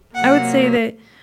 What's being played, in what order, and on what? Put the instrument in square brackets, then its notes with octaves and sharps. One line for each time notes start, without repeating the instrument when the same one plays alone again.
[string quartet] C3 F#3 A#3 F#5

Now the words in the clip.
I would say that